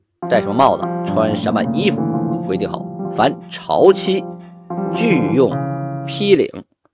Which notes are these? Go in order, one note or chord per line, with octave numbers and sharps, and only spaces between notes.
F3
G3
F3
G2
A2
A2
A#2
C#3
D3
E3
F3
F3
G3
G3
G3
F3
F3
G3
F3
F3
G3
E3
F3
D3
E3
C#3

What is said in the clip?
戴什么帽子，穿什么衣服，规定好。凡朝期俱用披领，